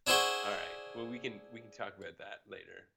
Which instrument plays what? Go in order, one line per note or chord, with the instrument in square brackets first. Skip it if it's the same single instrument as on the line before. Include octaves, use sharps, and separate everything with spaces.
[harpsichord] D4 E4 G#4 C5 F#5 C#6